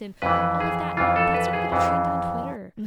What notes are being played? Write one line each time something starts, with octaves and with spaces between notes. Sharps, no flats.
F2 E3 B4
G#4
F2 E3 F4
A4
B4
G#4
F2 E3